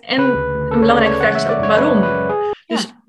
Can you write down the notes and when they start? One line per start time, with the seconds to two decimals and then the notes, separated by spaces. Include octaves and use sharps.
0.18 C#3 B4
0.35 D2
0.54 D2
0.71 C#3 A4
0.82 C#5
0.88 C#3 D5
1.06 C#3 C#5
1.21 E3 F#5
1.35 E5
1.41 G#3
1.49 D5
1.59 F#2 C#5
1.77 F#2 B4
1.95 G#3
2.03 B4
2.11 F#2
2.29 G#4